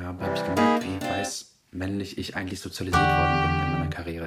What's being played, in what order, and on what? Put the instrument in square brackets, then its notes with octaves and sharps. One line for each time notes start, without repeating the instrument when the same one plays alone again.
[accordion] C3 E3 G3
[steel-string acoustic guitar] A#3 D#4 [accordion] G#4 B5
[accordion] G2 [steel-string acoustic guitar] D3
[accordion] C4 [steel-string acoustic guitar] D4 F4
[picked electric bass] E2 D3 [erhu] G4 [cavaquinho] D5 F#5 C#6